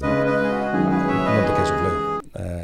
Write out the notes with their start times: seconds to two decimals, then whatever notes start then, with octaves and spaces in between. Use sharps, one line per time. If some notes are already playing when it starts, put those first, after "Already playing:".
0.03 C#3 G#3 C#4 B4 D#5
0.26 B4 D#5
0.43 G#4
0.50 F#4
0.73 F#2 D#3 F#3 C#4 E4 G#4
0.90 G#4 B4
1.07 C#5 E5
1.25 B4 D#5
1.43 D#2 C#3 E3 G#3 G#4